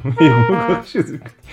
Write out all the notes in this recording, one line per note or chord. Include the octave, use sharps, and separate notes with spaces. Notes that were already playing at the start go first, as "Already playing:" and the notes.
A#4
A#3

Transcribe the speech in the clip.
英語学習塾